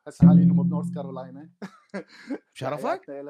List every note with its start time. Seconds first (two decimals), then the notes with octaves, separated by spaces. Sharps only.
0.22 C3 E3 F3 C#4